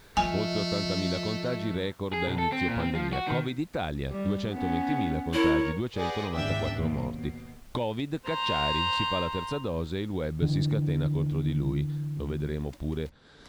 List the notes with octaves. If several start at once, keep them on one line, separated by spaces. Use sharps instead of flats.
F3 A3 F4 D#5 E5 G#5
G#4
B1
A4
C4
A#2
C4
F3
F#4
D#3
G3
B3 C#4
E4 A#4 C#5
G4 G#4 B4 D5 D#5 F#5
G#1 E2 C#3 D4 E5 G5
D#2 B2
B2
C5 A#5
D3 E3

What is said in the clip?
oltre 80.000 contagi, record da inizio pandemia. Covid Italia, 220.000 contagi, 294 morti. Covid Cacciari, si fa la terza dose e il web si scatena contro di lui. Lo vedremo pure